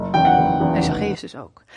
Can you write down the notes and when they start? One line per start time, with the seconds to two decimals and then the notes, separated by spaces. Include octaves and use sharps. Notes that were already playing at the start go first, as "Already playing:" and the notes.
Already playing: F#1
0.14 E2 C#3 E3 G5
0.25 F#5
0.37 F#1
0.60 E2 C#3 E3
0.82 F1